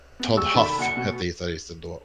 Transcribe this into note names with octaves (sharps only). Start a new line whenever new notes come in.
B3
G3 G#3 C#6 E6
D#3 A4 D5 B5 E7
F#1 F#5 C#7
B2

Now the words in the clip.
Todd Huff hette gitarristen då.